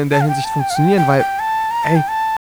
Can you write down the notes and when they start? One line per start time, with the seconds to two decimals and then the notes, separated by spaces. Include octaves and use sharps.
0.13 A5
0.21 F5
0.28 G5
0.44 A5
0.60 G5
0.70 F5
0.76 G5
0.97 G5
1.18 G5
1.39 A5
1.71 A#5
1.84 A5
1.96 G5
2.08 A5